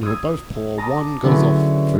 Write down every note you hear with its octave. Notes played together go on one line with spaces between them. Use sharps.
D#6 E6 G#6
A5 A#5 D6 D#6
D3 F#3 B3 C#4 E4 G#4